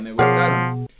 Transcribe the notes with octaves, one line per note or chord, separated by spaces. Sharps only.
B2 F3 G#4 A#4 C#5 F5 F#5